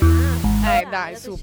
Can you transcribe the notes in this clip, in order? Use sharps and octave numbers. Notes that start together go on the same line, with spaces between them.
E2
G#1
F5